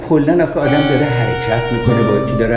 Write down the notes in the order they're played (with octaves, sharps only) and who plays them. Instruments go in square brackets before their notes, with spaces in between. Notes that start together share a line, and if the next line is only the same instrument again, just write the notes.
[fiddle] C#4 G4 [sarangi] F#5
[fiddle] A#4
[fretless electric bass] A2 C3 G#3 [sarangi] D5